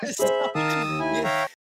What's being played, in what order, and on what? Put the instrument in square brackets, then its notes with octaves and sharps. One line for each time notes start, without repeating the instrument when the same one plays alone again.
[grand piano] G#4 C5 [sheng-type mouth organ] E5 B5
[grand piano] D#3 [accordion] A#4 F5 A5 [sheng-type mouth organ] D#6 E6
[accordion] D#2
[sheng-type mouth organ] E4 G#5
[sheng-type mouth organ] C#5 G5 [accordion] E5 F5 A#5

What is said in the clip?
So, yeah.